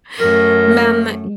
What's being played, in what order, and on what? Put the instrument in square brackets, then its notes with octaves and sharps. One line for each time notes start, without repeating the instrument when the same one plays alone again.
[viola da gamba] F#2 A3 [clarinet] A#4